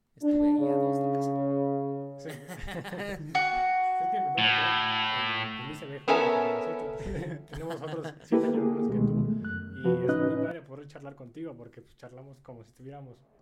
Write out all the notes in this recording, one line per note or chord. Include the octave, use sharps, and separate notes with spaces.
D4
C#3
F#4
A2
B3 C#4 A4 A#4 E5 G#5
A#3 E4 G4 A4 B4
A#3 G4 G#4
C#2 B2 D#3 G#3 A3
F#2 F#6
C3 F3 F#4 B4
A2 C#4 D#4 B4 D#5 F#6